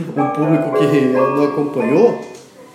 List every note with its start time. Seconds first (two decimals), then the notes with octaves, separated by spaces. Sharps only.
0.16 A#4 D5 G5 G#5 D6
0.42 B4 C5 E5 A5
0.72 F#4 G#4 B4 C5 D5
1.14 F#4 D5 A5 A#5 C#6 D6
1.80 F#4 D#5 A5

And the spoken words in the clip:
um público que eh, não acompanhou.